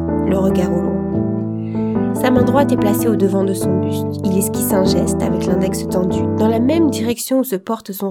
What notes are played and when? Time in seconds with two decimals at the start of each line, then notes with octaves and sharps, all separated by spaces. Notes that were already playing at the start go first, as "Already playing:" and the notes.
Already playing: E2 E3
0.08 A3 D4
0.29 G3 B3
0.50 G3
1.12 A2 E3
1.75 A3
1.95 G3 B3
2.16 A3 D4
2.37 A2 E3 G3 B3
2.57 G3 B3
2.78 B3 E4
2.99 B3 E4
3.20 G3
3.40 A3
3.61 G2 D3 A3
4.24 A3
4.39 A3
4.55 G3 B3
4.70 A3 D4
4.85 E2 E3 G3 B3
5.06 G3
5.22 B3
5.27 A3
5.47 G3 B3
5.64 G3
5.69 A3
5.89 A3
6.10 G2 E3 A3
6.72 A3